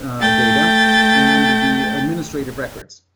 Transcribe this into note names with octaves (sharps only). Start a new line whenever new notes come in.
A3 G5 G6 A6